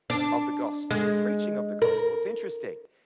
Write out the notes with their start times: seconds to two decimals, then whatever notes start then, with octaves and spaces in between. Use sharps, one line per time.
0.10 D4
0.91 G#3
1.82 A#4